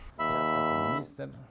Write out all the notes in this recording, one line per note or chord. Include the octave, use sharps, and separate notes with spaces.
D#2 E5 B5